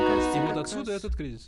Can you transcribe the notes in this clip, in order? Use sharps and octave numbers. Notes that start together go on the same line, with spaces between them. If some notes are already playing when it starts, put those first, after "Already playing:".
Already playing: B3 D#4 F#4